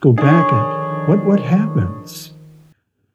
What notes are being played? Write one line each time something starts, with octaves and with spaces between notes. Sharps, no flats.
D3 D#3 F3 D4 G#4 C#5